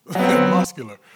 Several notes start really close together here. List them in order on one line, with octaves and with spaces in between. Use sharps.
F#3 B3 C4